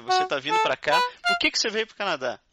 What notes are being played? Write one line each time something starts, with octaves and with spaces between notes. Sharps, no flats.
F#4
A4
B4
F5